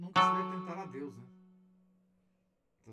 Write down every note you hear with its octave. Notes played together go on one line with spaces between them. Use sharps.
F#3 A4